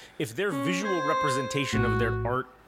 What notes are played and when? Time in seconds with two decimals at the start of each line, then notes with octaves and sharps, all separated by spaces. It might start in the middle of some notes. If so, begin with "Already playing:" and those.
0.51 C#4
0.84 C5 C6 G#6 C7
1.73 A#1 A2 F#4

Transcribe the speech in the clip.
if their visual representation of their art